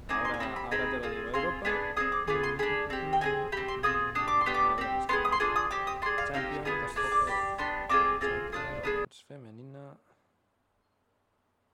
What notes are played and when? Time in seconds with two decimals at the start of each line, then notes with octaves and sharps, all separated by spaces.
0.09 C4 D#4 G#4 D6
0.25 C6
0.34 G#5
0.40 C4 D#4 G4 B5
0.56 B5
0.71 C4 D#4 G#4 B5
1.03 C4 F4 G#4
1.34 C4 F4 G#4 C6
1.65 B3 D4 G#4 D6
1.97 C4 F4 G#4 D#6
2.12 D6
2.28 B3 F4 G#4 D6
2.43 C6
2.59 D4 G#4 B5
2.90 C4 G4
3.13 G5
3.21 C4 D#4 G#4 G#5
3.52 G4 B5
3.57 C4
3.68 C6
3.83 C4 F4 G#4 D#6
4.15 D4 G4 D#6
4.28 D6
4.41 C6
4.46 B3 D4 G4
4.54 D6
4.78 C4 G4
5.09 B3 D4 G#4 C6
5.25 D#6
5.32 C6
5.40 D4 F4 G#4 D6
5.56 D#6
5.71 C4 G4 D6
5.87 D#6
6.02 D4 C6
6.06 G#4
6.18 F5
6.34 C4 D#4 G4 F5
6.65 B3 F4 G#4 D#6
6.96 D4 G#4 D6
7.12 D6
7.27 D4 G4 B5
7.58 B3 D4 G4 C6
7.89 C4 F4 G#4 D6
8.21 C4 F4 G#4
8.52 D4 F4 G#4 D#6
8.83 B3 D4 G#4 D#6